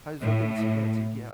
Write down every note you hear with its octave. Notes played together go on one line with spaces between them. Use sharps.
A2